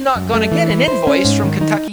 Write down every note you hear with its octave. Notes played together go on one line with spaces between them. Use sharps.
F#2
A3
E3
E4
C5
C#4
G#2
D#3
D#4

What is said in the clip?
not going to get an invoice from Kentucky